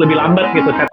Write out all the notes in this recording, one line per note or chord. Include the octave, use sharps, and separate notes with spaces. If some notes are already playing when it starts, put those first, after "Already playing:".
B2 F3 C#4 D4 F4 A4
D2 A2 D3
G#3 B3 E4
F2 C#4
C#2 F#2 C4 D#4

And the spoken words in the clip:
lebih lambat gitu set